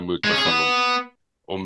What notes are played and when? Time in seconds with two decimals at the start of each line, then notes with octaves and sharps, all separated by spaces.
0.24 G#3
0.31 C#4
0.39 G#4
0.46 B3